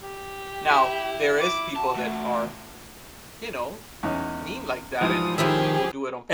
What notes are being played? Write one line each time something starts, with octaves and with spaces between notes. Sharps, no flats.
G4
E4
D6
F#4 A5
E2 A3
E2 C#4 D#4
G#2 E3 F3 G3 D#6
D#3 F3 E4 G4 G#4 E5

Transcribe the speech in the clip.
Now there is people that are, you know, mean like that, and and will do it on purpose.